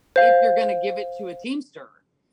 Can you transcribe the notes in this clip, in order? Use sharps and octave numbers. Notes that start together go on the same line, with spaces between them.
C5 F5